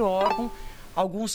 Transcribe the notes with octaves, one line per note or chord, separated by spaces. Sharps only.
G4 A5 B5